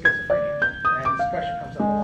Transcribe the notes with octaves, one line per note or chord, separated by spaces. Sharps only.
G#6
D5
G6
D#6
D6
F5
G#3